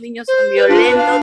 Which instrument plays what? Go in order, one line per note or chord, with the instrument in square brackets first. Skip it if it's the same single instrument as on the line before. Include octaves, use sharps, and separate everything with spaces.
[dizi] C5
B4
[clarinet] D4 [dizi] F4
[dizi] B4
F5